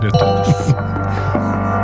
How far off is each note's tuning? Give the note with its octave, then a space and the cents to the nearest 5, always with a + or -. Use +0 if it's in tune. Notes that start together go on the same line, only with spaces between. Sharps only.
B4 +0 F5 +0